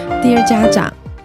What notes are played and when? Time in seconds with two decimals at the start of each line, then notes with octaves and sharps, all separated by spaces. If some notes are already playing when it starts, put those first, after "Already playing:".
Already playing: F3 D4 F4
0.11 F5
0.36 G5
0.51 F5
0.63 D3 G3 D4 D5